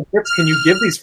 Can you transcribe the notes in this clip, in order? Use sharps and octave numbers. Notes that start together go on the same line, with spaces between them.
F6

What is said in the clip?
of tips can you give these